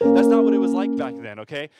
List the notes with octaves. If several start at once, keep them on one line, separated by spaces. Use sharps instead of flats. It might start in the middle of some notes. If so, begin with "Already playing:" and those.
A#3 C#4 A#4